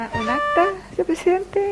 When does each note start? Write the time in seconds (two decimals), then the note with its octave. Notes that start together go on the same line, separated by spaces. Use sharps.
0.13 A#5
0.20 D6
0.26 D5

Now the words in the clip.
Tenemos una, un acta, señor presidente.